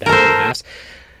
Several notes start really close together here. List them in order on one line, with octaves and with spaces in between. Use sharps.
A#4 A4 C5